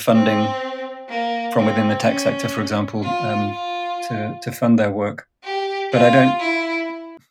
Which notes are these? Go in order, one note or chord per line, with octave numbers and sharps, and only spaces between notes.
C4
A#3
C4
C#4
F4
F4
G4
F4
E4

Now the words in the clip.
funding from within the tech sector, for example, um, to to fund their work. But I don't